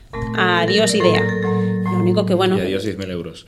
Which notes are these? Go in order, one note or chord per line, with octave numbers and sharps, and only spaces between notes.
A#2 A3 C4 A#4
A4
A2 F#3 A#3 A4
A#4
A#4
D5
A2 F#3 A#3 A4
A#4
A4
A2 F#3 A#3 A4
A2 F#3 A#3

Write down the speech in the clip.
adiós idea. Lo único que bueno... Y adiós 10.000 euros.